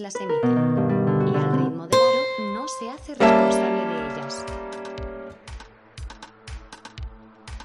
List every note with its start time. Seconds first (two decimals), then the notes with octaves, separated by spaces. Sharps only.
0.15 B4
0.29 A#4
0.43 B2
0.56 D#3
0.77 G2
0.89 G3
1.07 D3
1.20 F#4
1.34 D3
1.52 C4
1.92 C5
3.20 G3 A#3 C#4 E5 A5